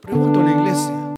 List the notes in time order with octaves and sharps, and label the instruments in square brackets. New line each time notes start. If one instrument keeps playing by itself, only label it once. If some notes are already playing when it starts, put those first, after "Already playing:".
[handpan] D3 B3 [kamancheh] D4